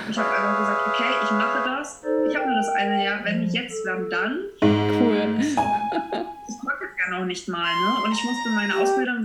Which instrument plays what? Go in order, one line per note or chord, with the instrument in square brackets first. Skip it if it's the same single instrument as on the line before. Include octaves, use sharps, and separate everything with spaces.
[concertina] G#4 B4 C#5 E5 F5
[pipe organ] D#4 A4 C5 D5
A#4 G5
F3 G3
A4
[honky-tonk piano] G#2
G#5
[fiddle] C6
A#5
[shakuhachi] G4